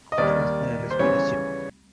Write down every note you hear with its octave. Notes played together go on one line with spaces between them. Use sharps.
D#5
D#2 D#3 G3 D5
C5
C#3 E3 G3 B3 C#5